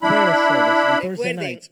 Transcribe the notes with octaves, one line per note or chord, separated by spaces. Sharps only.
D4 E4 B5